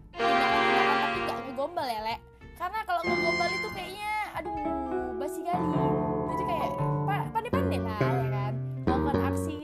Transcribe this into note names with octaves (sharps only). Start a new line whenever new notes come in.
C#3 A#3 F4 G4
D2 F3 C6
G#4
E4
F#4
F1
D2
B5
C#5
D3
F#2
C3
D#2
F#2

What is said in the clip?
tindakan-tindakan tapi nggak ngegombal ya, Lek. Karena kalau ngegombal itu kayaknya aduh, basi kali. Jadi kayak pandai-pandai lah ya kan. Melakukan aksi